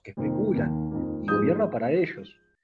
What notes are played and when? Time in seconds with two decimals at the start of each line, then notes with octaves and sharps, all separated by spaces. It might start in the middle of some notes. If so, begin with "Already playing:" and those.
0.17 F2 C3 D#3 A#3
0.54 D#2 D#3 A#3
0.91 F2 D#3 A#3
1.27 G#2 F3 G#3 D#6 G6